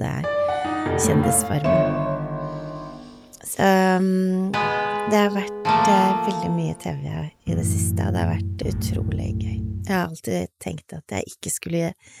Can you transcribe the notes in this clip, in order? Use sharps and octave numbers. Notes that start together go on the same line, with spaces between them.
D5
F#5
D#4
F1
A2
F5
G1 D#3 C#5 E5
G#3 B3 B4
F3 A3 A#3
F#2 A2 E3
B1 F#2 A2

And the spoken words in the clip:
det er Kjendisfarmen. Så um, det har vært eh, veldig mye TV i det siste, og det har vært utrolig gøy. Jeg har alltid tenkt at jeg ikke skulle